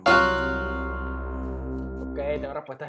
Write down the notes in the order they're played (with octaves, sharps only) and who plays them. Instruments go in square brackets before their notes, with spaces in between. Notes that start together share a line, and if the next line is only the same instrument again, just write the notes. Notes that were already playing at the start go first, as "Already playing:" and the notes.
[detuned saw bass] C2 [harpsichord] F#3 F#4 [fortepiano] F4 F5